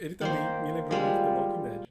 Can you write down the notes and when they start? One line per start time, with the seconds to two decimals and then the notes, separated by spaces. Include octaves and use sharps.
0.21 D#3 A#3 C5
0.91 G3 G#3 F4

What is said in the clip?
Ele também me lembrou muito The Walking Dead.